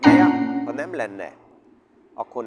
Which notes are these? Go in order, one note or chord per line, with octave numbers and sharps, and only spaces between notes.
A#2 C#4 D4 F#5 A#5 C7